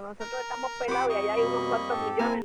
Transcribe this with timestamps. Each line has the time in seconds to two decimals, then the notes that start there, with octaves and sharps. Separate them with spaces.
0.20 A#4 A#5
0.88 F2 G4 C5 F#5 B5 D6
1.09 D#5 C#6
1.36 B2 G3 A#3 B5
1.90 G#2 G4 A4
2.19 A#3 C4 E4 A#4 G#5 A5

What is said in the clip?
nosotros estamos pelados y allá hay unos cuantos millones,